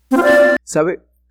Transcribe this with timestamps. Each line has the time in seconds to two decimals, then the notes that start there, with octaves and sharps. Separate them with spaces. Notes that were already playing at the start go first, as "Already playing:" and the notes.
0.11 C4
0.17 F4
0.23 D5